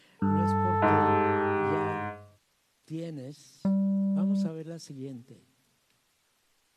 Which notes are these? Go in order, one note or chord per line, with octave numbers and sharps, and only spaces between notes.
G2 A4
G#2 G4
G3